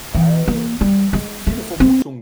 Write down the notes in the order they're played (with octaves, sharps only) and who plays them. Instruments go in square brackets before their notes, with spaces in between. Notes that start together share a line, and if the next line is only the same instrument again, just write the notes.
[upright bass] E3
A#3
G3
G#3
A3
C4